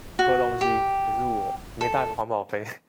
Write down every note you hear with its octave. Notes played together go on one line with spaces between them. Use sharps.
F#4
G4
A4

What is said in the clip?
喝东西，可是我没带环保杯。